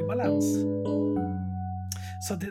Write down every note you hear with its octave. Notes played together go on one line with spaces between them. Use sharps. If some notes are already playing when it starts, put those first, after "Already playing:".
Already playing: G#2 B4
G#3 D4
G#2
G#3 D4 B4
F#2 F#5